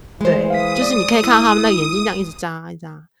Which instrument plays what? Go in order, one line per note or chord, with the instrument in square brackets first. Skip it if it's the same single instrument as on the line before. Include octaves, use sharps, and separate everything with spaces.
[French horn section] E3 [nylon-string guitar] G#3 C5 [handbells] A3
[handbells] F5 B6 [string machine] D#6
[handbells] D5
[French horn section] E4 [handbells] E6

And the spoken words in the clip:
对，就是你可以看到他们那个眼睛这样一直眨一眨，